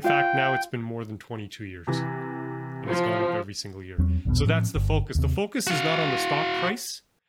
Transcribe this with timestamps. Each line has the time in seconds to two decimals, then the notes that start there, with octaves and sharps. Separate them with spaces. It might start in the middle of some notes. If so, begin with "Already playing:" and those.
0.04 F4 F5 G5
1.87 C3 E3
2.87 F3
3.98 E2 F#3 C4 C#4
4.25 A#1 E2 G2 B2
4.45 A2 F3 C4 C#4
4.75 G1
5.15 D#2 C3
5.67 F#4 F5